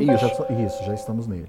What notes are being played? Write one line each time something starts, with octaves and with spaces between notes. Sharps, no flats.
C5 C#5 G5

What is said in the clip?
Tamo, isso. Já, isso, já estamos nele.